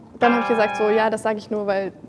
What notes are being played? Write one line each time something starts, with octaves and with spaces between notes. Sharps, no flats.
G3 C5 F5 G#5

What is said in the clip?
dann habe ich gesagt so, ja, das sage ich nur, weil